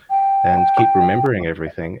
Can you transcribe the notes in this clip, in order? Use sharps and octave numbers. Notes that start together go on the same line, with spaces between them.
G5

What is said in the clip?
and keep remembering everything.